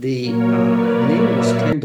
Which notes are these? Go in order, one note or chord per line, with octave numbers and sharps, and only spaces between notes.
A#2 F#3 A#3 A#4 C#5
B4 D5
C#5 E5